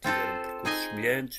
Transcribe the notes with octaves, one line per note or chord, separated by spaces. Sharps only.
C4 F4 A4 C5
D#4 G#4 D#5 G#5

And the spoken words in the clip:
tiveram percursos semelhantes.